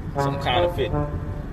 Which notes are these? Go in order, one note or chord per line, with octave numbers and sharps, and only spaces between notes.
C#3
F3
D3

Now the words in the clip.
some counterfeit